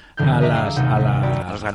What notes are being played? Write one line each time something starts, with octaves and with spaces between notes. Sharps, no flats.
F#1 D3 E3 F6 G6
G#4 D#5 E5 A#5 D6 F#6
F5 E6
D#2 C3 F#5 G6
C2
F#4 D5 G5 A#5 B5 E6